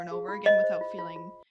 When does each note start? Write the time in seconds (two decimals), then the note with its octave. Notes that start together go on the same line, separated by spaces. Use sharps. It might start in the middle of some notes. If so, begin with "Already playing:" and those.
Already playing: F5
0.11 G#4
0.28 F4
0.46 C5 D#5
0.64 C5
0.81 F4
0.99 F4
1.16 F4